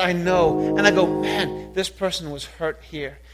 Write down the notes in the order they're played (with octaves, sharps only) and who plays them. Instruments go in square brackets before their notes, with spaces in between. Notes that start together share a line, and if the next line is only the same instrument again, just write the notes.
[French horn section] G#2 D#3 F#4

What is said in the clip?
I know, and I go, man, this person was hurt here,